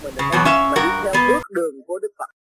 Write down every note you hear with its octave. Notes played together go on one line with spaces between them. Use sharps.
C#3
E2 B2 F#3
C#4 E5 F5
G2 F#4 A#4
A#3 B3